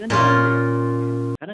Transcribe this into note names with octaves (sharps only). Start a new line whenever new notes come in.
A#2 C#4 F4